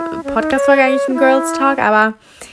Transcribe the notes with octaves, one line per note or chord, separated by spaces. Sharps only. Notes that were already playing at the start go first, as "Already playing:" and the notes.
Already playing: E4
C#4
D#4
C#5
C#5
F#4
E4